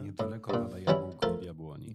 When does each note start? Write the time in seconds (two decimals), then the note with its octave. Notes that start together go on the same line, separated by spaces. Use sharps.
0.20 A2
0.50 G2 A#2
0.87 E3 F#3 G3 C#4 E4
1.22 F3 A3 A4 A#4